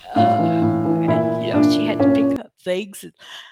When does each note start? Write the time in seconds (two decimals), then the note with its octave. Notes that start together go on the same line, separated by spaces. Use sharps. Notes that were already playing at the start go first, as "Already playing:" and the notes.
0.16 A2 F4
0.39 E3
0.62 A2
0.85 E3
1.08 A#2 E4
1.53 A#2 D4
1.99 A#2 C#4